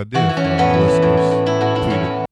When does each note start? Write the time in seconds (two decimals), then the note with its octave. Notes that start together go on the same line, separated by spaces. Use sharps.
0.14 E3 F#4
0.29 E3
0.37 C#4
0.44 E3
0.58 A2 B3
0.73 E3
0.88 E3
1.02 A2
1.17 A2
1.31 A2
1.46 A2 E4
1.61 A2 F#4
1.75 A2 E4
1.90 E2 C#4
2.04 E3